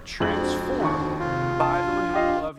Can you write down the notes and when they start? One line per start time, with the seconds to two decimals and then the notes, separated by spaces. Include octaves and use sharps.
0.20 F2 G#3 D4 F#4 C5 F#7
0.82 D#2 D#3 C#6
1.20 C3 F4
1.60 D4 G#5 A5
2.14 D4 G4 D#5 F5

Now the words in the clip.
transformed by the renewal of